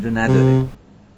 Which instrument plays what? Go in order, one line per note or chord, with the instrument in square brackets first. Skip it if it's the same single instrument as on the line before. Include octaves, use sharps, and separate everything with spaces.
[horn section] C3